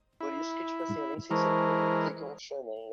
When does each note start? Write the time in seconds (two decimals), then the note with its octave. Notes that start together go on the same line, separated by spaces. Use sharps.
0.20 E4
1.31 E3 G#3 A#4 C5 A5 C#6